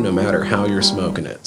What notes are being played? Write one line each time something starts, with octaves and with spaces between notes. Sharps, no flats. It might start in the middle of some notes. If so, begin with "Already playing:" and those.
Already playing: D#3 F3
F3
G3
A#3
G3